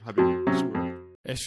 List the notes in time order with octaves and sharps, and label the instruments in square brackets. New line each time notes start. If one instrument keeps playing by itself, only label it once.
[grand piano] F2 [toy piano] F#4
[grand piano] C3 F#3 C#4
F2